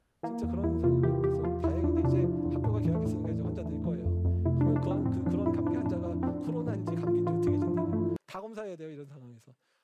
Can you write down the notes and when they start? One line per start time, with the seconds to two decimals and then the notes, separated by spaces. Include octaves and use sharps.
0.23 E3 A#3
0.43 E2
0.64 E2 E4
0.84 C3 F4
1.03 E3 G4
1.24 E2 G4
1.44 F3 F4
1.64 E2 E4
1.84 E2 D4
1.97 E4
2.04 C3 D4
2.24 F3
2.45 E2
2.64 A2 D4
2.85 E3
2.95 A3
3.06 A2
3.24 E3
3.45 A2
3.66 E3
3.85 F3
4.05 F2
4.25 F2
4.45 C3 E4
4.61 D4
4.66 F3
4.76 D4
4.86 F2
4.91 C4
5.05 A2 C4
5.26 F3 D4
5.46 A2 E4
5.67 F3 D4
5.86 A2 D4
6.06 F3
6.23 C4
6.27 A2 D4
6.47 E3
6.67 A2
6.87 E3 F4
7.07 A2 F4
7.27 E3 F4
7.47 G2 D4
7.62 F4
7.67 F3
7.77 E4
7.88 G2
7.93 A3